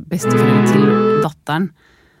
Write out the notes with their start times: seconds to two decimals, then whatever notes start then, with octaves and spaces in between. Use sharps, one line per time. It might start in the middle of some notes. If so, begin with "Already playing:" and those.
0.22 B2 G#3 B3 E4 A4
0.64 F#4
0.72 G4
0.80 G#4
0.89 A4